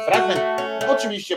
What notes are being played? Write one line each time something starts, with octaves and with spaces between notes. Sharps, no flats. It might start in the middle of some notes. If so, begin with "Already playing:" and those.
Already playing: A3
F#4
A3
C#4
A3